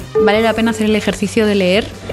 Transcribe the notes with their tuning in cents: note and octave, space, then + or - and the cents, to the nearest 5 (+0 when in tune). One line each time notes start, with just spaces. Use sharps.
A4 -15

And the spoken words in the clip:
vale la pena hacer el ejercicio de leer